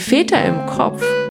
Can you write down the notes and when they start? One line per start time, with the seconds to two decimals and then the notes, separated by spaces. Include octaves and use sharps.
0.07 A3 B3 C#4
0.35 D3 C4
0.74 G#3 F#4 C#5
1.02 B4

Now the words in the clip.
Väter im Kopf